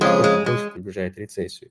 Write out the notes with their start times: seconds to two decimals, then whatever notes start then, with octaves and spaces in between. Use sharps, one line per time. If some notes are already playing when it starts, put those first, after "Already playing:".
0.01 F2 C#3 F3 G#3
0.24 G#3
0.46 G#3